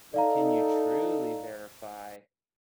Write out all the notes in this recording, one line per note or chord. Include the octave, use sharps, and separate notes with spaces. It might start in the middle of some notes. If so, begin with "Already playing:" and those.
D#4 A4 D5 F5 A#5